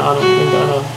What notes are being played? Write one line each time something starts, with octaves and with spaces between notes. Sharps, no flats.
F#4